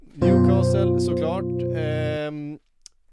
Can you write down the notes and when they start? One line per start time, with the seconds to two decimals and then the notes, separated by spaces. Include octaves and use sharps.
0.21 F#2 B2 F4 C5